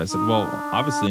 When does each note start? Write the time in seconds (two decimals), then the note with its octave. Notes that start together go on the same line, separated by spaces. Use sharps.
0.08 D#4
0.30 D4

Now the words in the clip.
i said well obviously